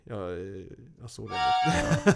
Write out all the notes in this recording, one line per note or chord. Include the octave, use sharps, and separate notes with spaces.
F#5 A#5 D6 F6 G#6
D4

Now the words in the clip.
Jag, eh, jag såg det nu.